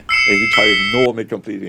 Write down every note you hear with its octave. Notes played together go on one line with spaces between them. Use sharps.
E6 C7 C#7 E7
E6 B6 C#7 G7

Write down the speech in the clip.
And he tried to ignore me completely.